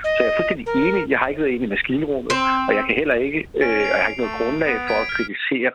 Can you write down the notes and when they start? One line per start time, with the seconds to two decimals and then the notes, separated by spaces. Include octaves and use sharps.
0.04 D#5
0.66 A#4
2.30 C4
3.62 C#4 D7
3.80 C7 D7 F7
4.22 A3
4.66 B3
4.87 G#6 B6 D7
5.09 F6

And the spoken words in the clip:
Så jeg er fuldstændig enig. Jeg har ikke været enig i maskinrummet, og jeg kan heller ikke, øh, og jeg har ikke noget grundlag for at kritisere